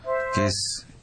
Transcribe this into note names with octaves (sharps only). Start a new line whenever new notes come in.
C5 E5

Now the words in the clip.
que es,